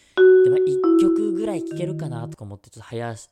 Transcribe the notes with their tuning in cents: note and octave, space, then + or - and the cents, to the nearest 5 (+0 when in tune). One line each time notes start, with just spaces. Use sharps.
F#4 +10
E4 +10
D#3 -15